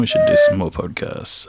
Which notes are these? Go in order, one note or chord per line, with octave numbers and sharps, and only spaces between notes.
D#5
D5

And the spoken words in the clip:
We should do some more podcasts.